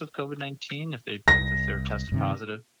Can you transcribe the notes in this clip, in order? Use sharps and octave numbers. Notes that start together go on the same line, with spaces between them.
C2 A#6
G2 C3 D#3